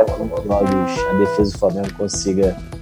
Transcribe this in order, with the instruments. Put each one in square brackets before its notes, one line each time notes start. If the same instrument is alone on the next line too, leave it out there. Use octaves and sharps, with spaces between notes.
[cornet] C4
B4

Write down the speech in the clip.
em jogos, a defesa do Flamengo consiga